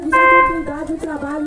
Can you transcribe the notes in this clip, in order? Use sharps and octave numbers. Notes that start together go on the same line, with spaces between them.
C5